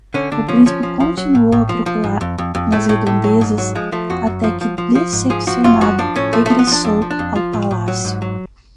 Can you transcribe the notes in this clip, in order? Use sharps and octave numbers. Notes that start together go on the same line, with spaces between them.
D3 C#4
D3 D4
F3 C#4
F3 C#4
F3
F3
F#3
A2
A2
F3
F3
G#2
F2
F2
F2
A2 A3
A2
A2
F#3
G#2
F#3
F3 G#3
F3 A3
F2 F#4
F#2
F3
F3
F3
F3
G#2
F3 G#4
F3 F#4
F#2 F4
F3 F#4
F3 D4
A2 C#4
F3 A3
F3 A3
B3
F3 D4
F2 D4
F3
D4
F2
F3 F4
A2
A2
F#3
G#2
F#3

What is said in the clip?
O príncipe continuou a procurar nas redondezas até que, decepcionado, regressou ao palácio.